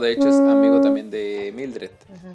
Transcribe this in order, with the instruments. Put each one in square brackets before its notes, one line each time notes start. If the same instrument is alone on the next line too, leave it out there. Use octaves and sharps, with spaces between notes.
[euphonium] C#4